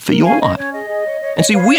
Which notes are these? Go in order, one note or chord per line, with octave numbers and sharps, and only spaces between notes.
A#4
C#4 F5 G#5
C#4 D#5
C#4 C#5
G#4 D#5
G#4
C#5
C#5
C#5
B4 C#5 F5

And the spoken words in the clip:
for your life. And see, we